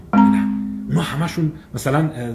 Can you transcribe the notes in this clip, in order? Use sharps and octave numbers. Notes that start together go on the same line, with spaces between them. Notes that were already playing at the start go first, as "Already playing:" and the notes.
G#3 C4 A#5